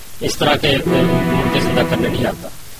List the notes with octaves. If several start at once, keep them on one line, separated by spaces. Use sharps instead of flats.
E3 F3 B3 F#4 G#4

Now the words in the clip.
اس طرح کے مردے زندہ کرنے نہیں آتا۔